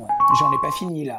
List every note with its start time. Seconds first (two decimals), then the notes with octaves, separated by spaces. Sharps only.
0.09 G#5
0.20 C#6
0.31 C6